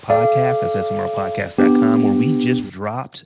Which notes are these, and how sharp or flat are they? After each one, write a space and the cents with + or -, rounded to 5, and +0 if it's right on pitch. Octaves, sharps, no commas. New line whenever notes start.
A4 -30 D5 +0 F5 -35
B3 +0 D4 +0 G4 +0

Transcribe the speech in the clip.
Podcast. That's smrpodcast.com, where we just dropped